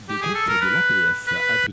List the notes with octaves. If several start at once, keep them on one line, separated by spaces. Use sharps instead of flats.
G4
G#4
A4
A#4
B4
B4